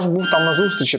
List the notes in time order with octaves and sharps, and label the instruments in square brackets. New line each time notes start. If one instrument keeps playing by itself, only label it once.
[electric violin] F6 G6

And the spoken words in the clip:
ж був там на зустрічі,